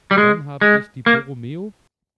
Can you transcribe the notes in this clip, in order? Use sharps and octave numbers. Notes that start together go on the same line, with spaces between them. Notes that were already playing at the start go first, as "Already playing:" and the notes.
G3
G#3
G#3
A#3